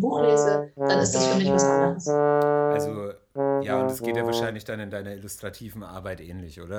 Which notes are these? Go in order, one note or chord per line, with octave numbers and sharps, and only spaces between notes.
D3
C#3
C3
C#3
D3
C#3
C3
A#2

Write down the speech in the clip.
Buch lese, dann ist das für mich was anderes. Also ja, und es geht ja wahrscheinlich dann in deiner illustrativen Arbeit ähnlich, oder?